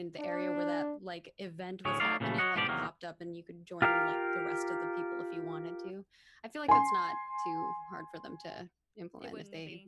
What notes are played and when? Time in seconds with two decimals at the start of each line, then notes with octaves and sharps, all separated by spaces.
0.19 D4
1.85 D2 A2 G#4 C#5
2.00 A3 D#4 C#5 D5 F5
2.20 A#2 C#3 E3 F3 A3
2.38 C#5 D#5 F#5
2.56 G#2 B2 F3 G4 A4 D5
2.68 E2 C3 D#3 F#3 A#3
3.82 F4 G4 A#4 E5 F5
6.68 G#5 C6